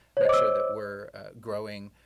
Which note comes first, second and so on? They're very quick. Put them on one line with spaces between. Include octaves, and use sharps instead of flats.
C#5 C5 D#5 D6 E6